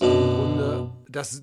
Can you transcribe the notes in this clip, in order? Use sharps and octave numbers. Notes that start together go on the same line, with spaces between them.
F#2 B2 D4